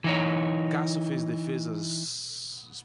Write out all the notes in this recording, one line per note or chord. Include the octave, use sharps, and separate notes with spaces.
E3 D#4 C#5